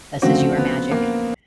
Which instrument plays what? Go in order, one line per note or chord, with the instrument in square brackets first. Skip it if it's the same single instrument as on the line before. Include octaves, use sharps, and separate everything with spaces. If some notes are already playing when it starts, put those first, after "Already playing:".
[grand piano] C#3 F3 A3 D4 F#4 [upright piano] C4
[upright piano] B3
A#3